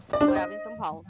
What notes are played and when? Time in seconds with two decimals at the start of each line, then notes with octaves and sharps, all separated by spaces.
0.13 D5
0.21 D4
0.28 C5
0.35 D#5